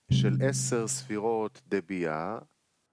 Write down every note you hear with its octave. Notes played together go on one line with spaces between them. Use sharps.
C3 F#3 G#3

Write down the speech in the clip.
של עשר ספירות דבייה